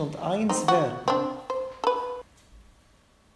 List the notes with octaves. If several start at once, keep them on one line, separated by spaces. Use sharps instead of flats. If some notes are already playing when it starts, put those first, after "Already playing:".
C4 D#4
F#4
C4 D4
C5
A4 B4